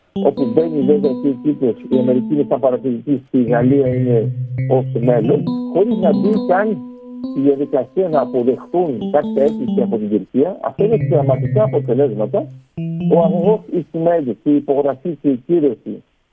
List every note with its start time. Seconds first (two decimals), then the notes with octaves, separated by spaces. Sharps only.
0.16 G3
0.37 B3
0.60 B3
0.82 G3
1.04 B3
1.92 A3
3.48 D3
3.61 B2
3.70 C3
3.86 C3
3.92 B2
4.58 C3
5.03 D3
5.24 F3
5.47 B3
5.91 A3
6.03 G3
6.14 B3
6.24 C4
6.36 B3
7.24 C4
8.13 B3
9.01 G3
9.23 A3
9.46 A3
9.68 G3
10.79 E3
10.93 D3
11.00 C3
11.22 B2
11.33 C3
11.45 B2
11.56 C3
11.68 C3
12.78 E3
13.00 F3
13.22 G3
13.44 F3